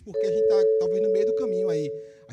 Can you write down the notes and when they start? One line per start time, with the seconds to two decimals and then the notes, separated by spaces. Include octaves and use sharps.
0.14 A4 C#5